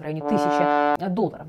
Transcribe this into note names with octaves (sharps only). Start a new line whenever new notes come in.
D3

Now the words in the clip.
в районе 1000 долларов.